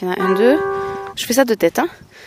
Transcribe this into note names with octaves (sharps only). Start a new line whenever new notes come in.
G4 B4 C#5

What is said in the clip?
Il y en a 1, 2. Je fais ça de tête, hein.